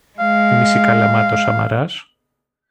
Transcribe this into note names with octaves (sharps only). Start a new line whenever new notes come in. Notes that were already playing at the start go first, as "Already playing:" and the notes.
G#3 F5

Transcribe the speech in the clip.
τη μισή καλαμάτο Σαμαράς.